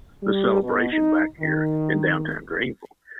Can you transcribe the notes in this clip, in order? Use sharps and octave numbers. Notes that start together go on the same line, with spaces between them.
G3
B2
D#4
D#3